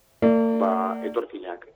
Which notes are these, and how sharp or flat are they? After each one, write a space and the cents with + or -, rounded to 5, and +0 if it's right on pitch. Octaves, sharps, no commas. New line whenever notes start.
A#3 -45 D5 +0